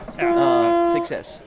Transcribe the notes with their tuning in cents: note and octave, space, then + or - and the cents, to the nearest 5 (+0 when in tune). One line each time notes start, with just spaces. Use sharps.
F4 -35